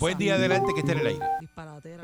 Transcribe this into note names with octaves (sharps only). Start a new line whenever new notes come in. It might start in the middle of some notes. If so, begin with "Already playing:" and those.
E3
B2
G4
C6
C#3
A#4
G5